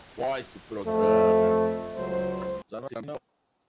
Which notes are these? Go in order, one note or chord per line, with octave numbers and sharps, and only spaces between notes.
F2 A3
C#2 F#3 C5